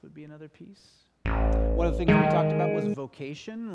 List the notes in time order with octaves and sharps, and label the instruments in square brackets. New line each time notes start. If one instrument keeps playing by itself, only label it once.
[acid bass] A1
[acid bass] D#3 [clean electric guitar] G#3